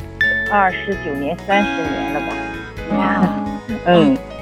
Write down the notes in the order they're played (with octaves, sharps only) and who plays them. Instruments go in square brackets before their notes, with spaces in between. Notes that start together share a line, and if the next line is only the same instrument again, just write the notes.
[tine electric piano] A6
[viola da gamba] C#4 [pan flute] E4 [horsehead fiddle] F5 G#5 [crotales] F6 G6 D#7
[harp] G#3 C#4 D4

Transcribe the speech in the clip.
二十九年、三十年了吧。哇，嗯，